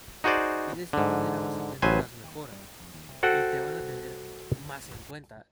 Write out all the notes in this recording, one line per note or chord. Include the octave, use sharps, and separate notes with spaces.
D#4 F#4 G#4 C5 D5
G#2 D3
A1 F#3 B4 C5 G#5
F#4 A4 C5 F#5 G5